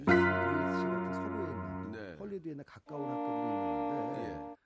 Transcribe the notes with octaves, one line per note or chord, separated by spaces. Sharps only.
F#2 F4 F#6 B6
A#3 D4